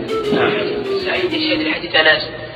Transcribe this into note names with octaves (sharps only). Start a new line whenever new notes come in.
A4
G#4
G4
F#4
F#4
D#4